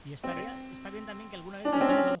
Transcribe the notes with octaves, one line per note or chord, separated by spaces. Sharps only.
C4
D4
C#4
C4
C#4